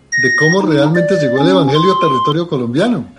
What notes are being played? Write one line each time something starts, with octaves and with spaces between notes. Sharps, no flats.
A#6
D#4
D5
C#4
C6